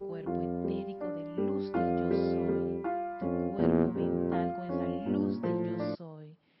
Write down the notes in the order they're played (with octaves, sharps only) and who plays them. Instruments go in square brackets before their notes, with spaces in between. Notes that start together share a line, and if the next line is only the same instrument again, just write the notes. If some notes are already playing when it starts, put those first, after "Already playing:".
Already playing: [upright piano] G3
[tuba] F2 [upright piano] F4
[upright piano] G3
D4
[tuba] G2 [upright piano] G3
[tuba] F2 [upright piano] F4
[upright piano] G3
G3
F4
[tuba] F2 [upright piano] C#4
[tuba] E2 [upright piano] A#2
[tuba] F2 [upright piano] G3
[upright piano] F4
[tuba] F2 [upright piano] C#4
[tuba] G2 [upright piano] A#2
[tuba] A2 [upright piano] F3
[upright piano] D4